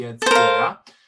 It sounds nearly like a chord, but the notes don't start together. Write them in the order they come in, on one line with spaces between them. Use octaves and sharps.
A4 C5 A#4 F5